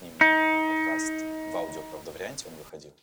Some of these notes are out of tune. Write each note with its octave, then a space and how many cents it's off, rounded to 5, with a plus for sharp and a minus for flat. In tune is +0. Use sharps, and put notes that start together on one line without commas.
D#4 +25